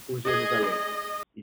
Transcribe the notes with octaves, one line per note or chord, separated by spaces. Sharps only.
G#4 D#5
D#5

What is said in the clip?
por Jerusalém e